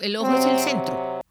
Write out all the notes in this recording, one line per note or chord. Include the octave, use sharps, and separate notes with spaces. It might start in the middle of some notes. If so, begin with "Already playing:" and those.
C3 F#3 C4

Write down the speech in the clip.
El ojo es el centro.